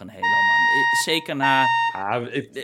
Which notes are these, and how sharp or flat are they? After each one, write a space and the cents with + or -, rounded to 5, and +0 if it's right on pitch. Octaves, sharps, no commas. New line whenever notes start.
A#5 +5
A#5 -15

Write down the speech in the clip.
een Halo, man? Zeker na... Ah,